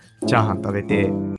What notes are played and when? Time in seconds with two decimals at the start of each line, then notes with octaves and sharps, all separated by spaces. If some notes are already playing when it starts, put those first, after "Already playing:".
0.22 A2 F3 G#3 C#4 E4
0.89 G1 G2 E3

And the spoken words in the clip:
チャーハン食べて、